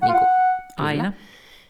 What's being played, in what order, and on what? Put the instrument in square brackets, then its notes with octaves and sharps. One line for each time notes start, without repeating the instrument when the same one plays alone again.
[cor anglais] F#5
F4
F#5